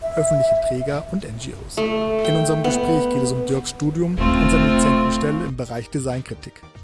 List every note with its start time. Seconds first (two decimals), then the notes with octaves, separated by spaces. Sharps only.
0.02 E5
1.77 A3
2.25 G5
2.64 B3
4.18 E1 A3 C4 F4